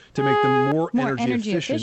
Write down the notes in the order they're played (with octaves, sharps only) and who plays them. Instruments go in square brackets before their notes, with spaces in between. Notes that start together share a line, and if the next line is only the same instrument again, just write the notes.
[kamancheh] G#4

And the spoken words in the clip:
to make them more, More energy efficient.